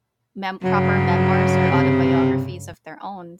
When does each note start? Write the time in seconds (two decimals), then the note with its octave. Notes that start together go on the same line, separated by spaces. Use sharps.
0.64 G2 C#3 F#3
1.72 C3